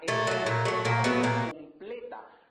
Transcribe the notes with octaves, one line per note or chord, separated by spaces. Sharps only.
A#2 A3
F#3 A3
A#2
F#3 A3
A#2 A#3
F#3 A3 B3
A#2 A#3